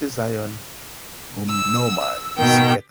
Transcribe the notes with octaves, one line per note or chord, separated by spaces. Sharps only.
E6
B2 D#3 G5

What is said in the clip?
is Zion, whom no man seeketh